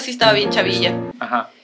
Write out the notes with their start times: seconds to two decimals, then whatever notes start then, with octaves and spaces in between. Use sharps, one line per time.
0.21 F2 C#3
0.42 F3 A#3 C#4
0.63 F2 A#2
0.83 F3 A#3 C#4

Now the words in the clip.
sí estaba bien chavilla. Ajá.